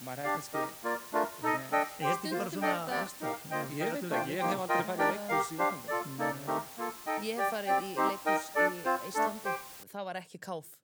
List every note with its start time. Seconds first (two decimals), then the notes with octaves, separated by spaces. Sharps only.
0.24 D4 G4 D5 F5
0.53 D#4 G4 A#4 D#5
0.83 A#3 F4 A#4 D5
1.13 A3 D4 F4 A#4
1.43 D#4 A4 D#5
1.72 D4 A4 D#5 G5
2.02 G4 C5 G5
2.31 A#3 F4 C5
2.61 D4 A4 D#5 G5
2.91 C4 G4 D5 G5
3.20 D#4 G4 A#4 F5
3.51 A#3 F4 C5 D#5 G5
3.80 D#4 A#4 D#5 G5
4.10 A3 D4 F4 C5 G5
4.39 A#3 D#4 G4 C5 G5
4.69 F4 A#4 D#5 G5
4.99 D4 G4 A#4 D5 G5
5.29 G4 A#4 F5
5.58 D4 G4 C5 F5
5.88 F4 A4 D5
6.18 A#3 D#4 A4 D5
6.47 A3 C4 D#4 G4 A#4
6.77 A#3 F4 A4
7.06 D#4 A4 D#5 G5
7.37 G4 D5 G5
7.66 C4 G4 D5 G5
7.96 C4 D#4 G4 C5
8.26 D#4 A#4 D#5 G5
8.55 D4 A4 D5
8.85 C4 F4 C5
9.15 A3 D4 A4
9.45 G4 C5 G5